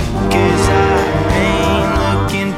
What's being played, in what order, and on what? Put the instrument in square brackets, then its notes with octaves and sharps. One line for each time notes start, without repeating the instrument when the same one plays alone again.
[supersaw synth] G2 [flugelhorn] G4
[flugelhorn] E4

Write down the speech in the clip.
Cause I ain't looking